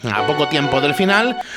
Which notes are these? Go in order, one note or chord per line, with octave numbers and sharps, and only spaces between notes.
B3 D4 F#4 A4 F#5
B3 F#4 A4
B3 F#4 A4 F#5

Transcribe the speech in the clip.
A poco tiempo del final,